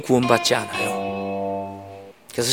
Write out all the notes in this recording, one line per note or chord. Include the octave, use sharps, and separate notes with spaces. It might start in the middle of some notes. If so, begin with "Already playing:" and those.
F4
G2 F#4